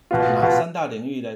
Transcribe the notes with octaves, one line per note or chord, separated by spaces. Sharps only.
B2 B3 F4
B2 B3 F4